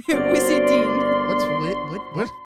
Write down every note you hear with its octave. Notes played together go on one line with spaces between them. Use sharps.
G1 C4 D4 F#4 A#4 C#5 D5 C6